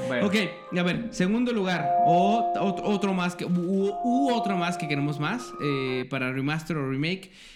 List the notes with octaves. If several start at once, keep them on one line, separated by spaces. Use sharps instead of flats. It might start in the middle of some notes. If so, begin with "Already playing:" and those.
Already playing: G#3 C4 D#4 G4 C5 G5 C6
D5 D6
D5 D6
C5 C6
G#5
F3 A#3 D#4 A#4 A#5
D5 D6
D#5 D#6
G#3 D4 F4
D5 D6
D#5 D#6
D5 D6
A#4 A#5
G3 C4 C5